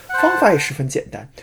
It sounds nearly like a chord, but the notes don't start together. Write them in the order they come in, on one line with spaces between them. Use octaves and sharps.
F#5 C5 A5